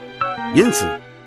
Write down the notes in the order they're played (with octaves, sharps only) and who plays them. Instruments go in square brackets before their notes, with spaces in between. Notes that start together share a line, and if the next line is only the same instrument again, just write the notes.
[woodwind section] C#5 F#5 [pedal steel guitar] E6
[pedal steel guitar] A#3 [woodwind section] A#4 G5
[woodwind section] F#2
[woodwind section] G#4 [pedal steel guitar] F5 G#5